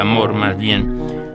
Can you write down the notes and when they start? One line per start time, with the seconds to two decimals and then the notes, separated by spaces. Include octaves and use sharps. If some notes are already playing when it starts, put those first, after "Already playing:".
Already playing: D#3
0.11 A#2
0.40 C#3
0.68 B2
0.97 D#3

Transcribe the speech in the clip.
amor más bien.